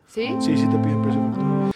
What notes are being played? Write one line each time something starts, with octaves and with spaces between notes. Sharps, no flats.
A2 A3 C4
D3 G3 C4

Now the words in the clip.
¿Sí? Sí, sí te piden precio factura.